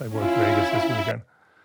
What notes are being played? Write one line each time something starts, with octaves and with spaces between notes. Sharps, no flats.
C#4 E4 F4